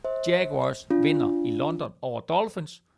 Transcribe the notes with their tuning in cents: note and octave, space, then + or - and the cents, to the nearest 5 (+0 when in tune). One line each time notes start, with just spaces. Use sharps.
C5 +20 E5 -40
D4 -15 F4 -15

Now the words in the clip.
Jaguars vinder i London over Dolphins,